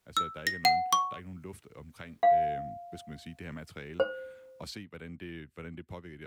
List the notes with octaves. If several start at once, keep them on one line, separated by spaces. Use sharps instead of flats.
E6
A#6
F#5
C#6
F5
C5